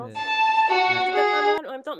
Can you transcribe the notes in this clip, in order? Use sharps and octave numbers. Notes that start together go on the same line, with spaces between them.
A5
F#4
G#4